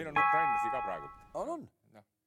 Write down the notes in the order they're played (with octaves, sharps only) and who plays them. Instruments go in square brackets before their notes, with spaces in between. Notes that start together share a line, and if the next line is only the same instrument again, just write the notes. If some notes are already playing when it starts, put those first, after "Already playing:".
[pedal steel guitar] G#5 [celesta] C#6 E6 B6